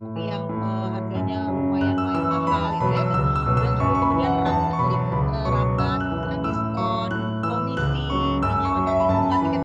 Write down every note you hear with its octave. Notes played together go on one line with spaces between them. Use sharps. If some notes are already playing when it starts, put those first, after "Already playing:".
Already playing: A2
E3
A2
F#3
F#2
C#3 F#3
F#2 F#6
E6
E3 E6
C#6
E2 B5
A5
B2 F#3 B5
E6
C#2 E6
E6
B2 F#3
E6
F#2 C#6
C#6
B5
E3
F#5
E2 A5
C#6
B2 F#3 B5
C#2 B5
B2 F#3 C#6
F#2 E6
F#6
C#3 E3
F#6
A2 E6
F#3 C#6
A2 F#6
E3 E6
C#2 F#6
C#3 F#3 C#6
F#2 E6
C#6
F#3
E5
B5
F#2 A5
B5
E3